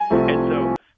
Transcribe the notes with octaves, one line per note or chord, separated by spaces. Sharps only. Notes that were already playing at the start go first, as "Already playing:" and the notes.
Already playing: G#5
C2 C3 F3 A3 C4